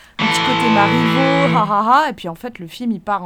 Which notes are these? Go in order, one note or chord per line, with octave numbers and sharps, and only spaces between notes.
E3 A4